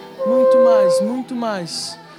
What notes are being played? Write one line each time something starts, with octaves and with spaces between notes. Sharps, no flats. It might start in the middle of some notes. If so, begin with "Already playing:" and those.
C5